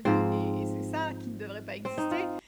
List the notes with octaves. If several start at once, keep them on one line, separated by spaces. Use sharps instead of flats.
G#2 F3 C4
C4
D#4
F4